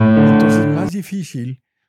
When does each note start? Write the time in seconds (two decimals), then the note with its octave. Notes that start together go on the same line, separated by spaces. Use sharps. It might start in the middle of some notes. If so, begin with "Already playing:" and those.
Already playing: A2
0.17 D3